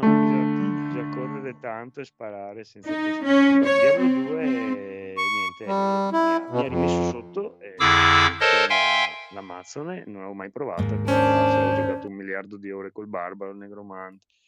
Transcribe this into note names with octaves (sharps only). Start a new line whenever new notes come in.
D3 A3
D#4
C#4
C#5
C4
C4
C#6
G3
E4
B2
F2
F2 D3 E4 G#4 D6 E6
A4 A#4 C5 C#5 D#5 A5
E5 F5 G5 G#5 C6
D#2 G#2 A#3
C#4 D4 C5